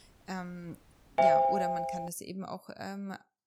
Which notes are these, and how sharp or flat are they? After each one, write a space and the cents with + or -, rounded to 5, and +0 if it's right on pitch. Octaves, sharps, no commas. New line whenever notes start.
C5 +0 E5 +10 G5 +45